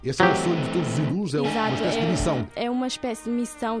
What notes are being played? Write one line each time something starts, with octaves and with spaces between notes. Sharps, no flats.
E3 F#3 A3 C4 G4
A3 D4 G#5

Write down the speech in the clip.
Esse é um sonho de todos os hindus? É Exato, uma espécie é, de missão? É uma espécie de missão.